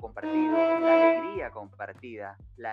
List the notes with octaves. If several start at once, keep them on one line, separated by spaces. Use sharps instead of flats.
D#4
E4
E4